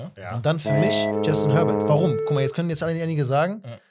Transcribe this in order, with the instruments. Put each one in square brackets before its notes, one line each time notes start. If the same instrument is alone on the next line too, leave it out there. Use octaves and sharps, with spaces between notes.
[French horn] G#2 [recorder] E5
[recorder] A4
A4